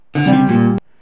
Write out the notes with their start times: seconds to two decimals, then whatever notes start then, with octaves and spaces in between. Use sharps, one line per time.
0.15 D3
0.25 C3 G3
0.49 A#2